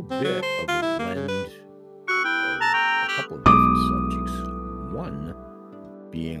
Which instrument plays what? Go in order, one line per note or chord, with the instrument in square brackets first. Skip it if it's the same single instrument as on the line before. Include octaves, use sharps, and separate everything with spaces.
[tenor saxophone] C4
F#3
C5
F4
E4
A#3
C#3
B4
[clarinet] F#4 [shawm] C#6 [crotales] E6 F#6
[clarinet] E4 [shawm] G5
[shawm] A5 [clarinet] A#5 [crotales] F7
[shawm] G5 [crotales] C#6 F7
[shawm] G4 [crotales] F#7
[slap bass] B1 B2 G#3 [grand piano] D6 [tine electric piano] D#6